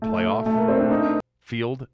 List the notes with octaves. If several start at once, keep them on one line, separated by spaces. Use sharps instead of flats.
A3
A3
A3
A#3
C4
D4
D#4